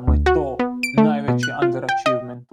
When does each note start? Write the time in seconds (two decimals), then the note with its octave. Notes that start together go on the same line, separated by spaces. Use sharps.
0.07 D2
0.26 F#4
0.59 B3
0.83 D7
0.98 A3
1.28 B2
1.43 F#6
1.62 F4
1.89 G5
2.06 D#5